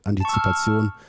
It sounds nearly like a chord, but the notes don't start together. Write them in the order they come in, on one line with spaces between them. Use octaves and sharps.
A5 C#6 E6 F6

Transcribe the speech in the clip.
Antizipation